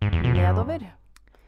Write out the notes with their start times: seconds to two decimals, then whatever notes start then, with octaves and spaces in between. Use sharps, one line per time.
0.02 G#2
0.13 E2
0.24 B2
0.35 F#2